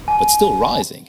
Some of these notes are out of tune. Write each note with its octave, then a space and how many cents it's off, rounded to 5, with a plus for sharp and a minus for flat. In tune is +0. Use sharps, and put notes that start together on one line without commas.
G#5 +25